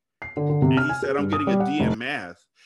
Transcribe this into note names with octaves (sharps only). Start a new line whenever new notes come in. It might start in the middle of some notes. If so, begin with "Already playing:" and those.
C7
D3
D3
C3
F6
G#5
G#4
G2
D#6
G3
F#5
F1